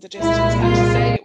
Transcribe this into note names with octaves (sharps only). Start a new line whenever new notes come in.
C2 A#2 G#3 E4
F4